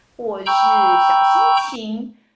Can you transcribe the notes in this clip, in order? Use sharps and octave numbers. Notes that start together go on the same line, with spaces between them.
G5 A#5 B5 C#6 E6 G6